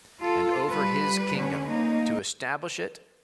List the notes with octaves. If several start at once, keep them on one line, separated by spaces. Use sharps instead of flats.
F4 A4
G3 B4
D3 C#4
A#3 D#4